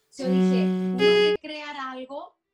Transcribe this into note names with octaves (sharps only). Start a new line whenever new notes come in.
F#3
G#4